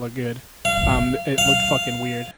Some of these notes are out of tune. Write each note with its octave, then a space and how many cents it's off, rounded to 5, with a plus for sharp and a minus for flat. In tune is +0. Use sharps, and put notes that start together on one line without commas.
F5 -30
F5 -5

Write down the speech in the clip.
look good. Um, it looked fucking weird.